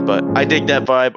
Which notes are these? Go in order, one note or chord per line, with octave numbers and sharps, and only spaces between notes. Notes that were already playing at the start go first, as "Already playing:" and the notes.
Already playing: C#3 F3 G#3 C#4
A2 F3 G#3 C#4